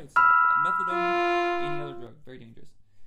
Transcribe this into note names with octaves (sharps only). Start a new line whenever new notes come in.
B5 E6 F6
F4